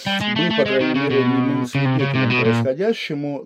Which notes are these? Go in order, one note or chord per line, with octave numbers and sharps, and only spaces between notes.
G3
G#3
A3
A3
G#3
D#3
C#3
B2
C#3
C3
C#3
C3
A#2
B2
A#2